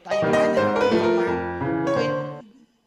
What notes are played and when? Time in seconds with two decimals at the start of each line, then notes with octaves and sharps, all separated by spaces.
0.11 D#5
0.22 D#3 G3 A#3
0.33 D#5
0.57 G#2 C5
0.76 A#4
0.81 B4
0.91 F3 A3
1.03 A#4
1.27 F2
1.61 C#3 E3
1.87 C#5
1.96 D3 C5